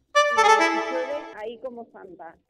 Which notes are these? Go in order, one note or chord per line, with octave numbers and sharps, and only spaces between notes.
D5
A4
G#4
A4
E4